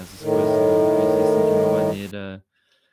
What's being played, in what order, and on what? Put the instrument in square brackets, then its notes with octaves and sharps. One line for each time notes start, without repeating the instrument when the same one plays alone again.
[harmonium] A2 D#3